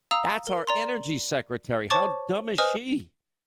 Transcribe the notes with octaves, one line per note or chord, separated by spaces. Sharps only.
F5 A#5 D#6 E6 F7
A#4
D5 A#5 C6
C5 C#5 A5 C#6 D6 A6
B4 C5 D#5 G#5 D#6 F6